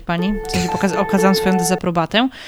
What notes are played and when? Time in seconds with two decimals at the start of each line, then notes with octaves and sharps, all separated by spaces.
0.19 A4
0.43 F#5
0.68 A5
0.93 A4
1.18 A4
1.43 F#5